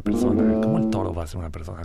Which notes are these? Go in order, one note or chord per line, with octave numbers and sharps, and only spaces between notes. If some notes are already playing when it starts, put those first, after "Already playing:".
G#2
A#2
B2
G#2
A2